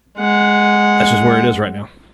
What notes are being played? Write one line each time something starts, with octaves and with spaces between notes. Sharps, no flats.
G#3 F#5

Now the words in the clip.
that's just where it is right now.